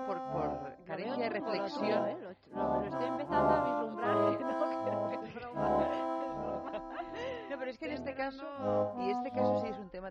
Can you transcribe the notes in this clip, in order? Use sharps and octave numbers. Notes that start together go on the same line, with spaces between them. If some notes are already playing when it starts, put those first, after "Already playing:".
Already playing: C4
D2 D3 A3
B2 G#3 B3 D4
C4 E4
D4
B2 G#3 C4 E4
D2 C3 F3 G#3 B3 D4
C4 E4
D2 C3 F3 G#3 D4 F4
F4
A2 G#3 E4 G#4
C4 E4
A2 G#3
D2 D3 G#3 C4 E4
D2 D3 G#3
E2 B2 A3
E2 B2 A3
G#2 G#3 C4
B3
G#2 G#3 B3
C4